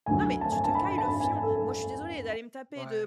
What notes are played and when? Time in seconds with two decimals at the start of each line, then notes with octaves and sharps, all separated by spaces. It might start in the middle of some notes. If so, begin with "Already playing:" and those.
0.06 D2 D3 F#3 G#5
0.41 A5
0.52 G#5
0.64 A5
0.75 B5
0.98 A5
1.20 G#5
1.43 A4